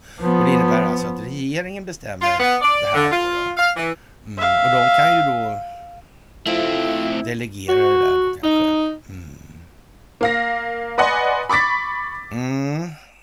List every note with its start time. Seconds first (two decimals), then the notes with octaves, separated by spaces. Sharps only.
0.20 F3 B3
2.22 F4
2.40 B3
2.61 D5
2.94 D3
3.11 F4
3.56 F5
3.76 E3
4.38 E5 F5
6.47 A3 C4 E4 F4
7.68 F#4
8.43 D#4
10.21 A#3 F5 A#6
10.98 B4 D5 D#5 F#5 G#5 C6
11.49 B5 C#6 D6 A6 B6